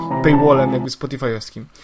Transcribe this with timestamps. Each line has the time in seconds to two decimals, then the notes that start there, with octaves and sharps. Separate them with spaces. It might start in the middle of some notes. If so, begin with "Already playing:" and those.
Already playing: C3 E3 A#5 B5
0.10 C3 A#5
0.33 A5
0.56 C#2 G#5